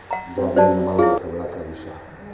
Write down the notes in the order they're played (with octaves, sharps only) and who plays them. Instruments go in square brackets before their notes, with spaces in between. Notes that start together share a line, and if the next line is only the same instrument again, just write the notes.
[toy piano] F#5 A#5
[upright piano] C4
[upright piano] F#3 [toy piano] C5 D5 A5
[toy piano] E4 G#4 [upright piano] F4